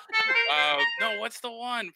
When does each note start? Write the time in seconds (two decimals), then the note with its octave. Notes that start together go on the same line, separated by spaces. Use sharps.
0.13 A4
0.28 C5
0.35 A#4
0.56 C5
0.79 A#5
0.99 C5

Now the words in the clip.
uh, no, what's the one?